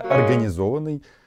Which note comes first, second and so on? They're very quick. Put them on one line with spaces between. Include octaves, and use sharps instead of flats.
A#3 F#3 C#4 G#3